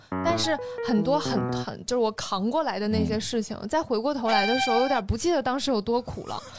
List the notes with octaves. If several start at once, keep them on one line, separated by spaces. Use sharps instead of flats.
F#2
A2
G#5
B4
A#4
E3
A#4
C3
B2
B2
G5